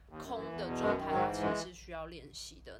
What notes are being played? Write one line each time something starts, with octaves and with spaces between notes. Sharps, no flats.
D#2
F#2
E3
E2
B2
F#2 G#3
D#3
G#2 F#3
E3
F#2 G#3